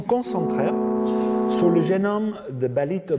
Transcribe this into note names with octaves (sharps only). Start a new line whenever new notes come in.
A3 B3 F#4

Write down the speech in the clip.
concentrés sur le génome de Balito